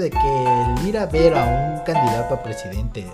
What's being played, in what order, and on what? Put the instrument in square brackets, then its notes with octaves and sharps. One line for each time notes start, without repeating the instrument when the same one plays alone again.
[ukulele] F#4 A5
G4 B4 C5 A5
F4 F#5
B4 C5 F5 G#5
B4 D#5 F5 A5
C#5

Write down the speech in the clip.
de que el ir a ver a un candidato a presidente